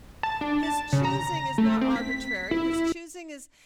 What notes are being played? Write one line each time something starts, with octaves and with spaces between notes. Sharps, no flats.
A5
D4
A5
C#3
A#5
A#5
A3
C4
B6
E4
E4